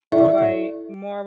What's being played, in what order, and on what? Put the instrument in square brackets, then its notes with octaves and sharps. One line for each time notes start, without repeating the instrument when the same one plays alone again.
[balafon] E4 A4 D5 E5